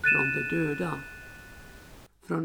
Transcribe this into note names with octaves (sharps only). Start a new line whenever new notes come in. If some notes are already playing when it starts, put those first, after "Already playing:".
F#6 A6 D#7 E7